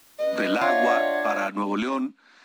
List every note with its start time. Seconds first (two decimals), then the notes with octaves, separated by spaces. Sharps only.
0.18 C#4 B4 D#5
0.61 D4 F4 C#5 D#5 E5 F#5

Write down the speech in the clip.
del agua para Nuevo León